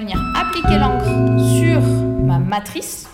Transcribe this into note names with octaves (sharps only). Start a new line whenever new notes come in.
B3 C4 E6
B1 G#3 G4 G#4 F#5
A#2 C4 F#4 E5
C3